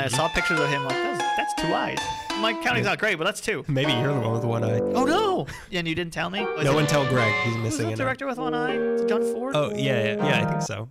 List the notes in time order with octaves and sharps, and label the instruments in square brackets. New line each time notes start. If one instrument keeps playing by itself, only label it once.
[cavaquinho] A5
F5
B4
F4
G#5
D#4
A5
E4
[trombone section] D3 G3 [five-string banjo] D#4 F#4 G#4
[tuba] G1 [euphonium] B4
[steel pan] F#4 A#4 G5 [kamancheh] G4
[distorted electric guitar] D2 [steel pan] B4 [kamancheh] D5
[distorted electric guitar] F#4 C#5 [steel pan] G#4 [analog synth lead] C6
[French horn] D#3
[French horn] A#3 [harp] G4 C#5
[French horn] G#3
[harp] D#3 F3 G3